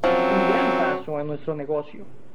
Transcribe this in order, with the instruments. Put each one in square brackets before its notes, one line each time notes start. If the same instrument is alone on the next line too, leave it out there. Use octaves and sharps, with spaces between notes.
[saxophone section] F#2 F#3 C4 [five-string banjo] F3